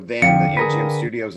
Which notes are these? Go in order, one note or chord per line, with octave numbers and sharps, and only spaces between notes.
F2 D3 F5 G5 C#7
D3 G#4 A#4 B4